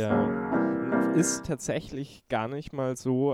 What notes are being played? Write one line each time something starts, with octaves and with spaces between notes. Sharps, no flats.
D#2 C#3 F#3 A#3
C3 E3 G3 A#3
C3 E3 G3 A#3